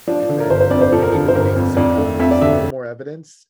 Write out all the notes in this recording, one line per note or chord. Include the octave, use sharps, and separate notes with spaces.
F3 D4
D3
A#4
G1 C5
C5
F2 D5
C5
F3 A4
A#4
D3 A4
C5
G1 A#4
F2
F2 D5
A3
F2 E5
D5
D3 E5